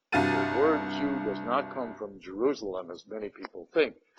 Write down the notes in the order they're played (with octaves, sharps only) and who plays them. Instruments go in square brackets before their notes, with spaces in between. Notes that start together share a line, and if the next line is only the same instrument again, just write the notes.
[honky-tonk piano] C2 G2 F#4 F5 A6 D#7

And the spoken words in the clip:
The word Jew does not come from Jerusalem, as many people think,